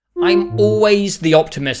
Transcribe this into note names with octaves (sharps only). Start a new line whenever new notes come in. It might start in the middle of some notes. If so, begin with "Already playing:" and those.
F4
A2